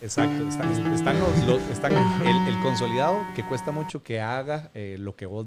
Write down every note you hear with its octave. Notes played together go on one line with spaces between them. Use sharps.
D3
E3
E3
G3
G3
F#3
F#3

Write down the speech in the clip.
Exacto, están los, están el, consolidado que cuesta mucho que haga eh, lo que vos